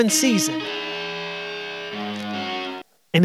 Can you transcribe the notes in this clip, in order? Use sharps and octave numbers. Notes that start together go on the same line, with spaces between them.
D#4
G#4 D5
G#2
C#4 F#4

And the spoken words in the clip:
and season. And